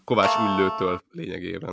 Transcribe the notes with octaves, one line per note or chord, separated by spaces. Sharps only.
C#3 A3 A#3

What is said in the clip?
Kovács üllőtől lényegében.